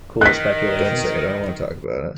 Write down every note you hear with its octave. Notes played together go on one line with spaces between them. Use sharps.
D#3 F#6 B6